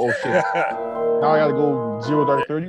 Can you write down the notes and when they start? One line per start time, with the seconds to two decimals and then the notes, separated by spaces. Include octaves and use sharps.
0.22 B4 C#5 G5 A5
0.70 A#2 E5 F5
0.91 D#3 C6
1.21 G#3
1.44 C6
2.03 A#3 E4 F4 B4